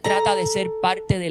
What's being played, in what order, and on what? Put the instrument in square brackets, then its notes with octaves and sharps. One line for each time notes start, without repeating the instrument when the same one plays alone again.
[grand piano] A4 [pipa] A#5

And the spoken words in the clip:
trata de ser parte de